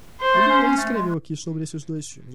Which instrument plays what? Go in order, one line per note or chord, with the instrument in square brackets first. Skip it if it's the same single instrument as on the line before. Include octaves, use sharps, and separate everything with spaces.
[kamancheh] C5
[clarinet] A3
C#4
C#4
A3
G#3